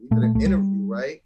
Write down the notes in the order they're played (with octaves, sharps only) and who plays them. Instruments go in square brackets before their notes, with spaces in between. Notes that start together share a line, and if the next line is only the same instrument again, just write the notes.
[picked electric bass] A#2 A3
A3
C2 A3
G3